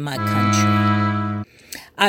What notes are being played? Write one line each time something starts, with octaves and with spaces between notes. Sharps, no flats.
G#2 E4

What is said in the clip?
my country. I